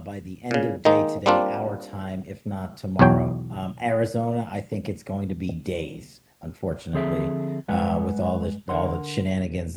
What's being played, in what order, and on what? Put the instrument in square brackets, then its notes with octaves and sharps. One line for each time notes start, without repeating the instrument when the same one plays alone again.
[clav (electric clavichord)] A#2 C#3
D#3 G#3 A#3 D#4
G3 A#3 C4 D4 F4
B1 E2 F#3 C#5 G5
[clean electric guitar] D3 F3 C4 G#4 A4 E5
G2 G#3 B4 F#5 G#5
D3 A#4 F#5 C6